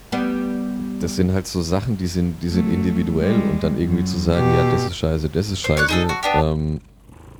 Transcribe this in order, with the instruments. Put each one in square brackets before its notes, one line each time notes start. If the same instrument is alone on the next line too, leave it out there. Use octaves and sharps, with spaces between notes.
[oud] G3 B3
[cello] F#3 A3
G3 G#3
F#2
B2 G4
[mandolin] C5
C#5 D5 F#6
D#4 G#4 A4
F#4
B3 D4 G4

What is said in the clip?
das sind halt so Sachen, die sind, die sind individuell und dann irgendwie zu sagen, ja, das ist scheiße, das ist scheiße ähm,